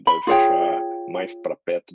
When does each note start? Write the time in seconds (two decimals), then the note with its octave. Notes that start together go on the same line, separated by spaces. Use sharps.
0.07 B5
0.27 F4 G#4 C#5 G5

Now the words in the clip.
deve fechar mais para perto